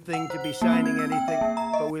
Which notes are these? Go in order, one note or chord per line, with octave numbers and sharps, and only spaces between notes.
F#5
C5
G7
A#3
C4
G#6
E6
G5
E5
A#3
A#5
D#5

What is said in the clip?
thing to be signing anything, but we